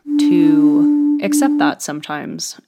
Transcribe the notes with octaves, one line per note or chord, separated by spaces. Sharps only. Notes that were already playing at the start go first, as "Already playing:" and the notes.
D4
D4